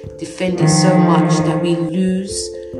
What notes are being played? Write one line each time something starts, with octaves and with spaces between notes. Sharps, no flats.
D#3 F3